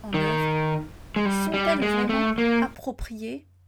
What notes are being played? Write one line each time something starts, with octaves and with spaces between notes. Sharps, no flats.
D#3
G#3
G3
G3
G#3
A3
A#3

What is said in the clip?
en œuvre sont-elles vraiment appropriées,